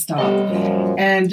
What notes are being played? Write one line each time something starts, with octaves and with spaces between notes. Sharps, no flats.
G3 A3 B3 G4 C#5 D#5
F#2 A#2 F3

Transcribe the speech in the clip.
stopped. And